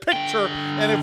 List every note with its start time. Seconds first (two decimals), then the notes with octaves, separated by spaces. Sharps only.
0.13 D3 G5